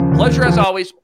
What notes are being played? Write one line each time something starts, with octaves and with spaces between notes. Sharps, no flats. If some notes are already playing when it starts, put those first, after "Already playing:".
Already playing: D#2 C#3 F3
D#2
F3